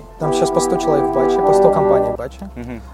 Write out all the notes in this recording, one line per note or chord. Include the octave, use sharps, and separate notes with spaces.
E3 B3 E4 G4
E3 B3 E4 G4
E3 B3 E4 G4
E3 B3 E4 G4
B2 G3 D4 G4
B2 G3 D4 G4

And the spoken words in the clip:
там сейчас по 100 человек в батче, по 100 компаний в батче, угу.